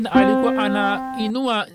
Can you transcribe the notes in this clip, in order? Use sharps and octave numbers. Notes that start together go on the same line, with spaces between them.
C4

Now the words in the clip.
na alikuwa anainua